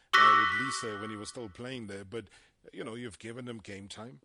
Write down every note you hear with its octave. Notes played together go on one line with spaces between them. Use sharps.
C#6 D6 E6 F#6 A#6 B6